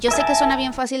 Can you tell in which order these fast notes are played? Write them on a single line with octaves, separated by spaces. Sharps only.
A#4 E5 G#5 A5